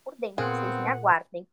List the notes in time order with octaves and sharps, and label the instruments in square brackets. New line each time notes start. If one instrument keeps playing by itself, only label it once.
[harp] A#2 F#6 C#7 [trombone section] B3 C4 [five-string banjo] G#4 [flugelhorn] F#5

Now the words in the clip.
por dentro, vocês me aguardem.